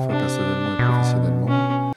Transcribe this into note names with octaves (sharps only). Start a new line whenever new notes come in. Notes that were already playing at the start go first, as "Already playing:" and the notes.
Already playing: C3
D4
B2
C#4